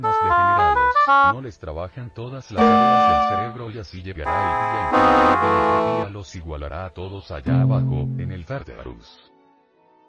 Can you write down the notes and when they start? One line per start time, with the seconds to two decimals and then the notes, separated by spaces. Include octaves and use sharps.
0.04 A4
0.30 F4
0.58 G#4
0.75 B4
0.95 D5
1.08 C#4
2.58 A3 A#4 D5 F#5
4.25 C4 E4 G#4
4.92 B3 C4 D#4 F4 F#4 G#4
5.41 E3 A3
7.46 C3 A3